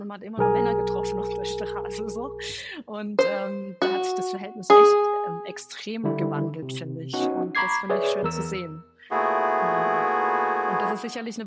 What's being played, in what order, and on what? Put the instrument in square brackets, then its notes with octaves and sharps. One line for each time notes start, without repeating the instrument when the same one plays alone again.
[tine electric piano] B1 G#4 A#4 G#5
[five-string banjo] C5
F#4
G#4
[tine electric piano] D3 G3 E4
C3
B3 C#4 D#4 F#4 D#5 F#5
A#5 B5 C#6 D6 G#6 C7
G#4 B4 C#5 D5 E5
E2 A#4 E6
[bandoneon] A#2 A3 B3 E4 F#4 G#4